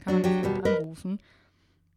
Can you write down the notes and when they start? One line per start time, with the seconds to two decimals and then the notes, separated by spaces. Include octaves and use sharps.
0.08 F#3 D4
0.24 F#3 D4 G4
0.43 D#2 B2 G3
0.65 A#4 B4 D#5